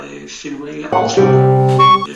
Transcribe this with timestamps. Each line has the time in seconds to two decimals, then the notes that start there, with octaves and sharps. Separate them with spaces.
0.92 F#5
1.17 C3 G3 G4
1.79 C#6